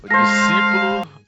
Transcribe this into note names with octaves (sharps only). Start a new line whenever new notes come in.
G#3 A4 C5 F5 A#6